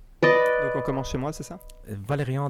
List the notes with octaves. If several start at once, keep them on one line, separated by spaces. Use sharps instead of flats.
B4 D5 D#5